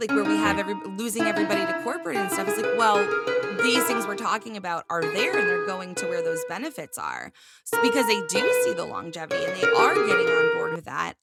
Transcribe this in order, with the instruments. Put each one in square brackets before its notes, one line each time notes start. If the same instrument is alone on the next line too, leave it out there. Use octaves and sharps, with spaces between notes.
[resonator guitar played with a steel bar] C#4
D#4
E4
D#4
E4
G4
E4
G#4
B4
A#4
G#4
A#4
B4
G#4
A#4
E4
G4
G#4
B4
G#4
B4
A#4
B4
C#5
C#5
A#4
G4
G#4
A#4
A#4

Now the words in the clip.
Like where we have Right. every losing everybody to corporate and stuff. It's like, well, these things we're talking about are there and they're going to where those benefits are S- because they do see the longevity and they are getting on board with that.